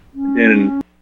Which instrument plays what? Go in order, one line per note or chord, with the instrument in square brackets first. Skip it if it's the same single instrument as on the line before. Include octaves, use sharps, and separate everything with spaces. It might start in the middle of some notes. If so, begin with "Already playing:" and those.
[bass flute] C#4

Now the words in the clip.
and then